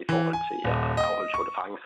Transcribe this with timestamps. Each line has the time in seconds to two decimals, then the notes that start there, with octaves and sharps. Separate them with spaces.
0.09 E3
0.33 G#5
0.64 D#1
0.97 D#5
1.34 C#6